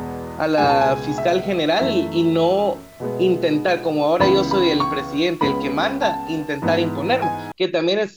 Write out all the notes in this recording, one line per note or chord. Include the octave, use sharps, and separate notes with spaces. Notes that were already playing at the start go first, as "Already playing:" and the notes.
Already playing: E2 B2 G#3 B3
C#2 B2 G#3 G#5
A5
G#5
E5
F#2 E3 A3 E5
B2 G#3 B3
C#2 C#3 E3 B3 B5
B5
C#6
C#2 C#3 G#3 B3 B5
A5
G#2 E3 B3
G#5